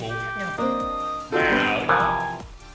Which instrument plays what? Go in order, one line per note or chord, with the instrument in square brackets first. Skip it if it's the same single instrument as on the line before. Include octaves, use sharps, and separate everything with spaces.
[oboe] G4
[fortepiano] A#3 C4 [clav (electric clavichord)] D4 [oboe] D#5
[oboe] C4 [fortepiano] F4 F#4 A4
[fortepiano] G2 B3
[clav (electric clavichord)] C3 E3 F3 [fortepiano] A#4 [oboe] G#5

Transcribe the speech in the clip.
vụ khác nhau. Mà ở đó,